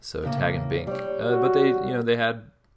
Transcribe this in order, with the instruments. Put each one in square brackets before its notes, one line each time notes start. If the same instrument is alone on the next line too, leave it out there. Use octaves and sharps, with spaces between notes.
[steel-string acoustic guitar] A2 C#3 A#3
G3 C#5
[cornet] F#4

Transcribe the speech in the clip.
So Tag and Bink, uh, but they, you know, they had